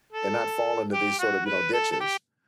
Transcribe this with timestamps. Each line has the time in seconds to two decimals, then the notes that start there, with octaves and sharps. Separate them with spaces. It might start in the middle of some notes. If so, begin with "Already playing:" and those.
0.13 A4
0.92 G4
1.19 F#4
1.46 B4
1.73 A4
1.92 A4
2.00 G4